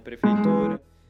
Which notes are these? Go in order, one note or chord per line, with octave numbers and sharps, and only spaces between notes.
G#3
E3